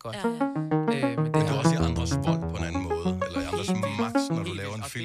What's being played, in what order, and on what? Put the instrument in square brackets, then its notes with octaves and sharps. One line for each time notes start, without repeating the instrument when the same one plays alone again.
[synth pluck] A#3
C#4
D#3
D#3
A#3
C#4
D#3
D#3
C#3
E3
E2
E2
C#3
E3
E2
E2
C#4
G#4
F#3
C#5
C#4
G#4
F#3
C#5
A#3
C#4
E3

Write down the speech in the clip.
godt. Ja, ja. Øh, men det Men du har er også i andres vold på en anden måde, eller i andres Helt vildt. max, når du laver en og film.